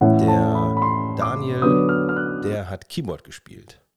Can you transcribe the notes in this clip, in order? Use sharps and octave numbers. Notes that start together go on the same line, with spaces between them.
A2 E3 A3 C#4 F#5
A5
B5
B5
C6
D6
D3 F#3 B3 D#6
F6
F6
F#6